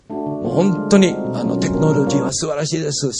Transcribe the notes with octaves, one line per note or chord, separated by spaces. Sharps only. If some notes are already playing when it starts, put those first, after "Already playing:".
A3 D4 F#4
D3
G3 A#3 D4 F4
D3
F3 G#3
G3
C4 D#4 F#4
B2
F#3 A#3 C#4 F4
F#3
B3 D4 G4 A#4
G3
C4 F4 A#4 C#5